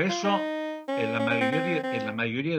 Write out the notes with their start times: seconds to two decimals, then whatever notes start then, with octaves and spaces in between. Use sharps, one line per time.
0.09 F4
0.24 D#4
0.88 C#4
1.19 C#4
1.30 C#4
1.41 C4
1.52 C4
1.83 C4